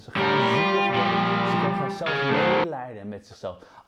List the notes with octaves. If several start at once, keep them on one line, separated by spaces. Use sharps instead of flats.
A2 G3 A#4
F4
A#2 F3
G#4 F5
B1 D#3 A3 C5